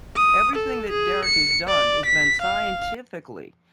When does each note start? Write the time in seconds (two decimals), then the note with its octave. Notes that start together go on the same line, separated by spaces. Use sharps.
0.16 D#6
0.56 A4
0.90 G#4
1.24 C#7
1.67 D5
2.06 B6
2.42 F5